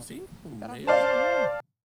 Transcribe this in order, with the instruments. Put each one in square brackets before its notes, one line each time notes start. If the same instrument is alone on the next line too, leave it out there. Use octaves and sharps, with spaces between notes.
[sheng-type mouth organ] C5 [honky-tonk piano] D5 F5 A5